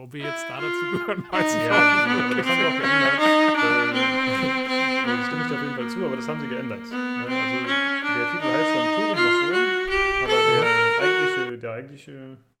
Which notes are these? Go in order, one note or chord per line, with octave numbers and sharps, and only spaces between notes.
E4
F4
D#4
D4
B3
C4
C#4
D#4
D4
C4
C4
B3
A#3
B3
C4
C#4
D4
D#4
F4
F#4
G4
A4
A#4
F#4